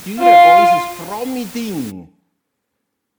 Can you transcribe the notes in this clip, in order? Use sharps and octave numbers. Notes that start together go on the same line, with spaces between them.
F4